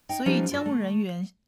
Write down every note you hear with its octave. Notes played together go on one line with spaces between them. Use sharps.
D#4 G5
F3 C#4 D#4 F4 G4 B4
F4 F#4 A4 A#4
A3